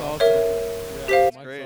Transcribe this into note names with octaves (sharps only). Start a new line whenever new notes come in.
A#4 C#5 E5
G4 C5 F5 B6